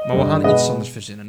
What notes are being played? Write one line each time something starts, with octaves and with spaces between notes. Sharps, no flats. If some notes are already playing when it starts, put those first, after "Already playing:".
Already playing: D#5
G2 D3 G3
B2 G#3 B3 D#5